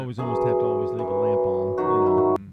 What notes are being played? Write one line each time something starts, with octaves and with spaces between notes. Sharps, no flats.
F#2 E3 G#4
F#2 E3
F#2 D#3 F#3 F#4
E4
F#4